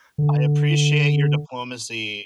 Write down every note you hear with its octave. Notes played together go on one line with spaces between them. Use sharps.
D3